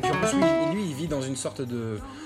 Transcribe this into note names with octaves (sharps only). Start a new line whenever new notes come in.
F#4
F#3
A3
C#4
E4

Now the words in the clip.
Puis en plus, lui, il- lui, il vit dans une sorte de.